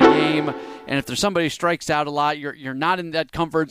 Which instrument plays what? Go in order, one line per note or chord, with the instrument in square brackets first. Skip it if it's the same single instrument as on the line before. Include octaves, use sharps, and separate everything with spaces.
[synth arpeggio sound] C4 C#4 E4 F#4 A4